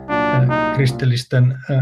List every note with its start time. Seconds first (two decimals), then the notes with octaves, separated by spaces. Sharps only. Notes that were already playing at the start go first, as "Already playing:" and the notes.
Already playing: C2
0.09 A#2 F#3 D4
0.48 C2 D#4
0.89 A#2